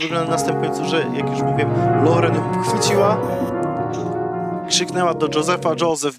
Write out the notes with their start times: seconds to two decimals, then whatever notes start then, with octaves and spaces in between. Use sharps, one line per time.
0.10 C#2
0.28 C#2 A#4
0.37 G#4
0.46 C#2 F#4
0.65 C#3
0.83 F#3
1.02 B2
1.20 C#2 G#4
1.39 C#2
1.56 A#2
1.70 D#4
1.75 F3 F4
1.86 F#4
1.93 A#2 G#4
2.12 A#1 G#4
2.31 F#3
2.49 F#3
2.67 A#1 A#4
2.77 G#4
2.86 A#1 B4
2.94 C#5
3.04 F#3 B4
3.16 B4
3.23 F2
3.29 C#5
3.41 F2 B4
3.54 F4
3.59 D#3
3.65 F4
3.78 A#1 F#4
3.97 F3 G#4
4.05 F4
4.14 F3 F#4
4.33 F3 F4
4.51 F#3 D#4
4.71 F#3
4.89 C#2 F4
5.00 D#4
5.07 C#2
5.13 A#4
5.25 C#2 C#5
5.37 B4
5.43 F#3 A#4
5.58 B2 B4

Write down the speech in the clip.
wygląda następująco, że jak już mówiłem, Lauren ją chwyciła, krzyknęła do Josefa, Joseph